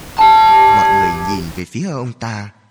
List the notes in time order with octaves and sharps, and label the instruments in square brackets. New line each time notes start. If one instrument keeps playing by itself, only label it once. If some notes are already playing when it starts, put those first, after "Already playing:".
[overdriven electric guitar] G4 A5